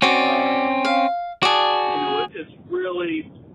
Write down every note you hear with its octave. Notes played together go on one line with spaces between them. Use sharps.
C4 C#4 F#4 D5
F5
F#4 G#4 D5 A5